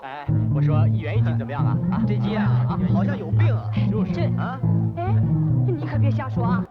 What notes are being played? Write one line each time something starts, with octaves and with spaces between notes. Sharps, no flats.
A2 D#3
D3
A2
A#2
B2 D#3
F3
F#3
A3
B2 G#3
G#3
B2
F3
F#3
A#2 G3
A2
A#2 G#3
G3
F#3
F3
A#2
A2 E3
A2
E3
D#3
B2
A2
A#2 F3
F#3